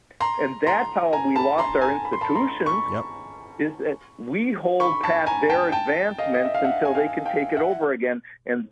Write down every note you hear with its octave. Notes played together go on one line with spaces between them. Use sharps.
A#5 C6
A#5 C6
G#5 A#5
A5 B5
A#5 C6
G#5 A#5
B5
C6
A5 B5
A#5 C6
B5 C#6
B5 C#6
A5 B5
G#5 A#5
G5 A5
G5 A5
D#5 F5
D#5
E5
F5
E5 F#5
G#5
F5 G5
F5 G5
E5 F#5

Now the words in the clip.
And that's how we lost our institutions. Yep. Is that we hold pat their advancements until they can take it over again, and